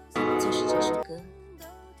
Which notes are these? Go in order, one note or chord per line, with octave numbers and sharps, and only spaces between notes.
G#2 B2 F3 G#3 A4
B3 D#4